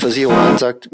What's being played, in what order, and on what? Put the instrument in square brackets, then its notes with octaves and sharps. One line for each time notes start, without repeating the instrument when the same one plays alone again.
[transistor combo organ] F3 G#3 B3 D#4